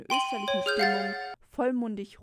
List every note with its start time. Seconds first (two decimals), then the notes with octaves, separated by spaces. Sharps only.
0.10 G5 C6 D#7 F#7
0.48 C#5
0.66 G#4 F6 G6
0.79 F5 F#5 A6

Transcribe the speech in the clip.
österlichen Stimmung vollmundig